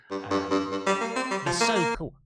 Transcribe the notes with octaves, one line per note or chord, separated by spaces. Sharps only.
G2
G2
G2
G2
G3
A#3
C4
G3
F3
A#3
A#3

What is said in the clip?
Um they're so cool.